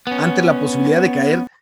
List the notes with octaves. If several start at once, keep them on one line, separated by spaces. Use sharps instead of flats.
B3 C#4